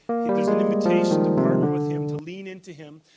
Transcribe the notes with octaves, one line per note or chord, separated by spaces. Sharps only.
A#3
G3
G#3
F3
D#3
C3
D3